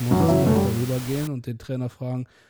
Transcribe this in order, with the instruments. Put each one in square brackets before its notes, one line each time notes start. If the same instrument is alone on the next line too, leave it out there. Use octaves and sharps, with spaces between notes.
[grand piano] F#2 [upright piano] F#3
[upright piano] E3
[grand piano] C#3 F#3 C#4 E4
[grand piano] F#2 [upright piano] A3
[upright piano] G3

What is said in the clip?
muss jetzt gleich darüber gehen und den Trainer fragen,